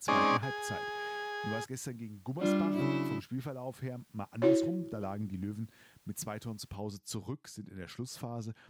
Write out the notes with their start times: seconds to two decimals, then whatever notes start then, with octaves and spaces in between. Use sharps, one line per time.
0.08 G#3 C4 C#4 D#4 G#4 D5
0.43 G#4
2.38 G3 D4 F4
2.73 C#3 F#3 E4
4.42 E4 F#4 C#5